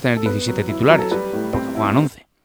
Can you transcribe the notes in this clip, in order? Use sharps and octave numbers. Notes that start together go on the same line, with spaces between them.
A4
B3 B4
F#3
E4
F#3
A4
G3 B4
A2
C4
E4